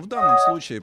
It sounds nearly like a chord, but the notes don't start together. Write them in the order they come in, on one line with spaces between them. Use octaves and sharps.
D#5 F#5 D#6 C#5